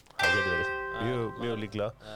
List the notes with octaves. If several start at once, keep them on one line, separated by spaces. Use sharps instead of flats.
G4 C5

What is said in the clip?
Það getur verið, mjög, mjög líklega.